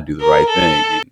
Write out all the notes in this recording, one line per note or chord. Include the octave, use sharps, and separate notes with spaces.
A#4
A4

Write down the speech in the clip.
do the right thing and